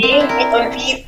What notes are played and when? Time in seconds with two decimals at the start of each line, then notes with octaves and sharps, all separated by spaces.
0.03 C4
0.12 D4
0.20 E4
0.29 A#4